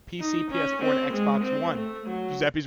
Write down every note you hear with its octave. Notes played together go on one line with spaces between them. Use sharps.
D#4
C#4
C4
G#3
C4
A3
F#3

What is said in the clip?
PC, PS4, and Xbox One. Giuseppe's